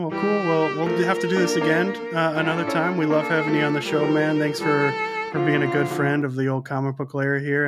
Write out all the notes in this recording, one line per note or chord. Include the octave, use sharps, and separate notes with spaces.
E3 G3 G4
F3 A3 A#4
A#3 D4
A#3 D4
F4 A4
E4
D4
C#4 E4
A#3 D4 A4
F3 A3
G3 A#4
F3
E3 G3
E3 G3 A4
D3 F3 F4
A#2 D3
D3 F3
D3 F3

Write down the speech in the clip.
Well, cool. Well, we'll have to do this again uh, another time. We love having you on the show, man. Thanks for for being a good friend of the old comic book lair here.